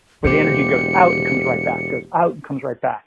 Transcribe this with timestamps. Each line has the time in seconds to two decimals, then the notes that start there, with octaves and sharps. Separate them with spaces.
0.24 E1 A#3 G4 C5 C#7